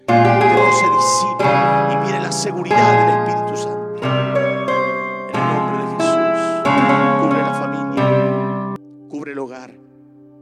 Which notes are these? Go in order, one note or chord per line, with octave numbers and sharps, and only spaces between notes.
A#2 G#3 F4
G4
G#4
C5
C#3 E3 G3 G#4
A#2 F3 G#3 G#4
C3 G3 A#4
C#5
C5
C3 F3 G#3
E4
C#3 F3 G#3 C#4
C4
C#4
C#4
C3 G3